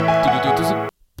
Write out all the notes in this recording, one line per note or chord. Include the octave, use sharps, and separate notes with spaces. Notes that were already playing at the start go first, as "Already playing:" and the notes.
Already playing: A2 E3 E5
G#5
F#5
G#4